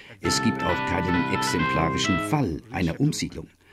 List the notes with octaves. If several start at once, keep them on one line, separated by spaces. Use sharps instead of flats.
C2 A4
A4
D4 B4
A4
C2 B4
A4
B4
C2 C5
G#2 E5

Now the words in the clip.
Es gibt auch keinen exemplarischen Fall einer Umsiedlung.